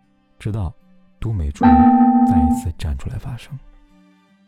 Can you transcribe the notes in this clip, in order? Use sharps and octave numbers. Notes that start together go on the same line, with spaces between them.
A#3 B3 G5 A5